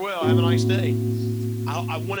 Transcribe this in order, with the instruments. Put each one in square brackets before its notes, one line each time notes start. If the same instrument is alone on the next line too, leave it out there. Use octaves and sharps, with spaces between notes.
[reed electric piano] A2 A#3 C4 C#4 E4 F#4